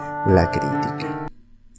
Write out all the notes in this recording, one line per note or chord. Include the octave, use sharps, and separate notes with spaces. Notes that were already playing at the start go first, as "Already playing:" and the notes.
Already playing: D3 D4
C3
D3
D#3